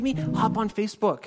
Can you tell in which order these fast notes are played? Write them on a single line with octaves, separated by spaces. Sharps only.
D#3 D#4 C3 B3 F#3